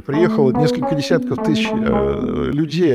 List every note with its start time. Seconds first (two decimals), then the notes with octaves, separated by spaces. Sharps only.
0.14 A3
0.54 B3
0.82 C#4
1.10 B3
1.38 A3
1.65 A3
1.92 G#3
2.20 B3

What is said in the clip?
приехало несколько десятков тысяч э, людей,